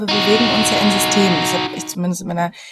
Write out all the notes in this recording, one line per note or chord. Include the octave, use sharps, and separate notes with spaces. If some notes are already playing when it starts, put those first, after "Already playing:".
D#4 F#4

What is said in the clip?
wir bewegen uns ja in Systemen. Das habe ich zumindest in meiner